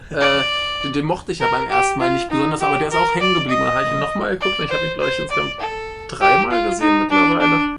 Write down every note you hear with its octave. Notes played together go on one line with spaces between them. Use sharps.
D5
A#4
G4
F4
D#4
G4
A#4
D5
D#5
D5
C5
C5
D5
A4
G4
F4
D#4
D4
D4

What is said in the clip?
Äh, den, den mochte ich ja beim ersten Mal nicht besonders, aber der ist auch hängen geblieben. Und dann habe ich ihn nochmal geguckt und ich habe ihn, glaube ich, insgesamt dreimal gesehen mittlerweile.